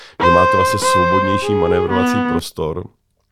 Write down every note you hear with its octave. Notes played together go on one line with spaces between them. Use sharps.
C5
C5
G#4
B3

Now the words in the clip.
že máte vlastně svobodnější manévrovací prostor,